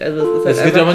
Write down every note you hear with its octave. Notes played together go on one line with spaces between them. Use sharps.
F4 A4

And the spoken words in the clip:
also es ist halt Es geht einfach, aber